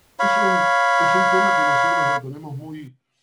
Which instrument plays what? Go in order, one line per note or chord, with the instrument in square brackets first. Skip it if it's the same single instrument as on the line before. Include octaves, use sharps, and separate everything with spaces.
[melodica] C#5 F5 B5